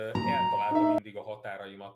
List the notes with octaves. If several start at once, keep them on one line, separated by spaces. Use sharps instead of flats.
A#5
D#4 E5